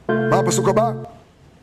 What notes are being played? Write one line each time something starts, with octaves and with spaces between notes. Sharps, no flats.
C3 A3 F4 A4 G6